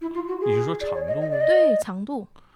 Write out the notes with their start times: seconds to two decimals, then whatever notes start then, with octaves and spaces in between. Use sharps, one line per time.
0.01 E4
0.14 F4
0.27 F#4
0.41 G#4
0.81 D5
0.94 C#5
1.07 D#5
1.21 D#5
1.31 D5
1.40 D#5